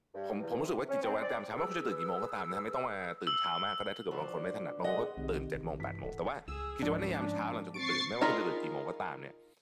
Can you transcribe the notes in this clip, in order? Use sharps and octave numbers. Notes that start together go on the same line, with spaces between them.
G2
E2
C3
C#4
C4
D5
G#4 B4 E6
E6 F#7
F3 D4 F#4 B4
G#3 C4 D#5 F#5
B1 C3 D#3 G4
A1
G2 E3 B6
D1 A4 F#5
C#2 G#4 E6
G#2 F3 C#4 D4
D4
C4 C#6 A6 C7 D7
D#4 F4 G#4 A#4 B5